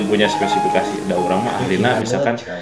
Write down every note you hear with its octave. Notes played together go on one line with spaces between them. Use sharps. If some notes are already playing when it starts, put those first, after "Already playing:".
Already playing: D#3
D#4
D#3 A#5
G#5
G#3 F5
D#3 G#5
G#3
D#4
D#3
C#3 G#5
C#3
G#3
C#3
C#3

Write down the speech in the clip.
punya spesifikasi. Ada orang mah ahlina misalkan